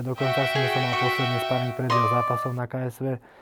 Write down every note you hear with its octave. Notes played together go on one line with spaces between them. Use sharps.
F#4 E5 G5
G#4
C#6
D5 D#5 C6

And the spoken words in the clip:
Dokonca s ním som mal posledný sparring pred jeho zápasom na KSV.